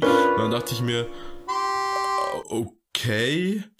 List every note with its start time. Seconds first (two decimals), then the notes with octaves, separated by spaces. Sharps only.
0.02 C#4 D4 F4 A#4 B4
1.48 G4 C6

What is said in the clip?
und dann dachte ich mir, okay,